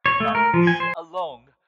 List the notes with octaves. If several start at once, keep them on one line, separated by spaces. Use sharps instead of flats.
C#5
A3
A#4
F3
G#5
C5